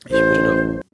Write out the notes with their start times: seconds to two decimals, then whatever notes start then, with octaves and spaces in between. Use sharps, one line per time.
0.11 A1 C5